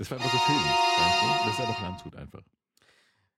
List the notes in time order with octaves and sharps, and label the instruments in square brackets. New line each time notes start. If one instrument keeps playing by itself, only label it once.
[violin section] F4 F#4 A#5 D#6 F6